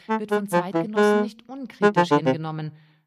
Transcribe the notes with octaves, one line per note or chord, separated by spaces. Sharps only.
A3
G#3
F3
E3
G#3
G#3
F3
D3
C3